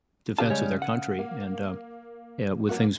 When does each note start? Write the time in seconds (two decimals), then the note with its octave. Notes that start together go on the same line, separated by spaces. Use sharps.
0.38 C#3 G4 F5 A5
0.50 G3 G#3 C#5
0.82 F#5
1.19 A#3
2.69 F#3 A#3 F#4